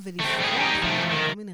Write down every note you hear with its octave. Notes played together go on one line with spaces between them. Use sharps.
A3 C4
G3 G#4
D#4 G4
F3 A3
D#3